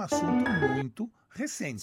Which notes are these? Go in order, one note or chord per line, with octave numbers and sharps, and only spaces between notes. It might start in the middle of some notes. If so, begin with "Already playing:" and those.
D4
B3
G#6
G#4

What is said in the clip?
assunto muito recente.